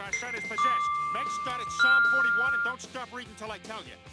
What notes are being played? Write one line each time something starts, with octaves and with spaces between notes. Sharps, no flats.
C7
D6
F6